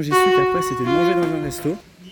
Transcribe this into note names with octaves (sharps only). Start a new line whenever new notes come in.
F#4
F4